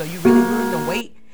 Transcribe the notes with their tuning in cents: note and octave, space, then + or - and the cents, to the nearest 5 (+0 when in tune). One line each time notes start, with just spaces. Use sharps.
A#3 +15 F#4 +0